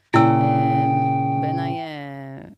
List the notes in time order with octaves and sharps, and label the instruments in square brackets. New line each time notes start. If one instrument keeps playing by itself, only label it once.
[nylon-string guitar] A#2 C#3 [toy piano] E4 E6 [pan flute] G5